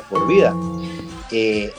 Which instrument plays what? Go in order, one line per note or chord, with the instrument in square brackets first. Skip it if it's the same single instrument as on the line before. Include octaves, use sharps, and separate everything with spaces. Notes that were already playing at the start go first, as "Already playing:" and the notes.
[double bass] F2 F3 [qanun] E3 [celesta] C#6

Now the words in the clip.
por vida. Eh,